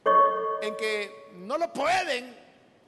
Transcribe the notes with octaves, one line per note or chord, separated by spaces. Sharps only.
A4 C#5 D#5 C#6